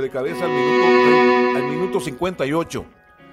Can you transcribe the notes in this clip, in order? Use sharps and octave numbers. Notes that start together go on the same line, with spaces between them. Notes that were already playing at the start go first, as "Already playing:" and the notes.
B3 F#4